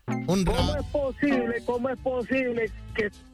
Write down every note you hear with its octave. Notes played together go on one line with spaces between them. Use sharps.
B2 A3 C4 C7
G1 C2 F2 D3 F#5 A5
A#3 F#4 D5 G5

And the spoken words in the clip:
un ¿Cómo es posible, cómo es posible que